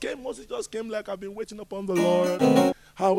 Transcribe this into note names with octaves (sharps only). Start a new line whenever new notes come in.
G#3 D4 A#5 D6
D4 F#5
C3 D#3 A3 B3 C4
F#3 C4 C#4 F#4 A#4 C5